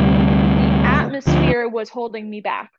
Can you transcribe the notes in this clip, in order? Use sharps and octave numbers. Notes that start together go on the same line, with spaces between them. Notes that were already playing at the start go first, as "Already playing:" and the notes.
Already playing: D2 C3 G3
D2 D3 F3